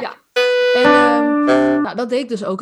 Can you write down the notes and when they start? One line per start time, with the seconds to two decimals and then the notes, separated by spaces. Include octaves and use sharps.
0.37 B4
0.84 D4
1.47 C3